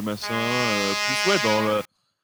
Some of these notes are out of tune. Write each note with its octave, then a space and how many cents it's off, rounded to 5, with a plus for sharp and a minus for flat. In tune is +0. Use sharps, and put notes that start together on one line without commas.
G#3 +0